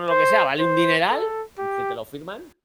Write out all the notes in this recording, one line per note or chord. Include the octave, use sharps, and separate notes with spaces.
C5
C5
A4
G4